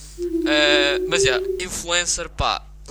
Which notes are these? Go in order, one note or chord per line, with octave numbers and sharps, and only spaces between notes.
F4
E4
D#4
F#4
F#4
G4
F#4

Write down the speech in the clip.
Ah, mas já, influencer, pá.